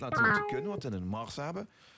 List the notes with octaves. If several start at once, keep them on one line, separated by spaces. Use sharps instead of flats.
D#4
A#3
A3
G#3
G#4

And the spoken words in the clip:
Laten zien wat ze kunnen. Wat ze in een mars hebben.